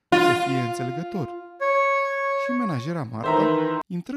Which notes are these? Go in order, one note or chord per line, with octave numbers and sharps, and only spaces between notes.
F4
C#5
D#3 E3 B4 C5 E5 A#5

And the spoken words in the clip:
să fie înțelegător. Și menajera Marta intră